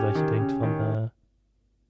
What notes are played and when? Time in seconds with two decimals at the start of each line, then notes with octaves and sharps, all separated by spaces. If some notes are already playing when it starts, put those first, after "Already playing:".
Already playing: C#4 G4 C#5
0.15 D#3
0.38 C#3
0.63 D#3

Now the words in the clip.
Dat je denkt van